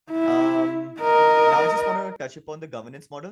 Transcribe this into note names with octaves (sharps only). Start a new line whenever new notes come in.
E4
A#4 D#5